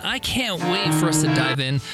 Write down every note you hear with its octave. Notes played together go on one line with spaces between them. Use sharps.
A#2 D3 A#3
D#3
A3 A#3 E4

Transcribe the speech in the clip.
I can't wait for us to dive in.